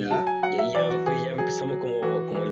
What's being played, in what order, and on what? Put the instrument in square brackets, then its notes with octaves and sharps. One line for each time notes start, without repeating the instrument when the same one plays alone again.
[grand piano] F#3 A5
G#5
F#3 F#5
E5
E3 D5
F#4
E3 G#4
F#3 G#4
F#3
E3 F#4
E3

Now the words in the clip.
Ya. y ahí ya después ya empezamos como, como el